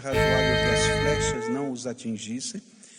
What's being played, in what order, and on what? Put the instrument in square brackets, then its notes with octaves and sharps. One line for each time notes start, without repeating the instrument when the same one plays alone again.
[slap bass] G#1 D2 A2 [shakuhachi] A4 [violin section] D#5 G6 C7